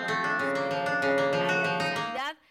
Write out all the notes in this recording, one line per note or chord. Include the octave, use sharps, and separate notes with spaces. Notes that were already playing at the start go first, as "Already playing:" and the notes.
Already playing: F3 C4
A3
D4
C#3
A#3
F3
D4
C#3
A#3
F3
F#4
F3
D#4
A#3